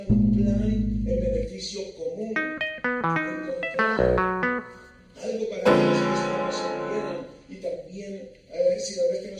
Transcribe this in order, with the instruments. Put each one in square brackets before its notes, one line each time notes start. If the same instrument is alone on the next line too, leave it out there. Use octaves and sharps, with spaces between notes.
[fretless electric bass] G#1 A#2 G#3 A#3
[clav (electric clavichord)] D#4
D#5
B3
E3
D#4
E5
A3
B1
F#3
B3
[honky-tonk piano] D3 F3 G#3 C4 C#4 B4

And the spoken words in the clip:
plan en beneficio común, encontrar algo para que las bestias no se murieran y también eh, si las bestias no